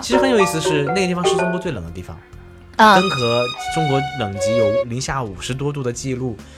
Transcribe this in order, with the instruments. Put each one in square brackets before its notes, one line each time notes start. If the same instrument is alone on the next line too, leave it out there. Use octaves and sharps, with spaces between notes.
[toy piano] F#4 A#4 B4 D5 A#5 C6
F5 A5 D6
E4 F#4 C#5
B4 F#5
F#4 G4 A4 D#5 G5
C5 C#5 E5 A5
[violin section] D#6
F#5
C#5